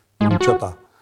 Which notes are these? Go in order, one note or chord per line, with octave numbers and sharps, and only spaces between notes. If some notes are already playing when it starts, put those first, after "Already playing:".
G#3
F3
F#4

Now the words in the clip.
vnoučata.